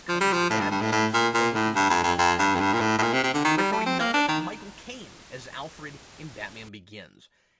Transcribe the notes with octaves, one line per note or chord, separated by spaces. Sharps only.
F3
G3
F3
A2
G2
G2
A2
A2
A#2
A#2
A2
G2
F2
F2
F2
G2
F2
G2
A#2
A2
A2
A#2
C3
C3
D3
D#3
G3
A3
C4
A#3
D4
D#3